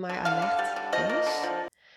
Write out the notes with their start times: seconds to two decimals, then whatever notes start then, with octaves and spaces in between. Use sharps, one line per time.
0.09 D3
0.25 D3 F5
0.42 D3
0.59 G3
0.76 D3
0.93 F3 D#5
1.09 A#3
1.27 D3
1.43 F3